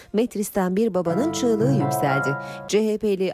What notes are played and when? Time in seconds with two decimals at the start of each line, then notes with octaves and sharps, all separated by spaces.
1.06 G1 E4 B4 F5
1.58 A#2 C#3 G3 G4
1.79 C5 C#5 E5 F#5 A5 B5
2.08 D#5 F5 G#5 B5 C#6 F6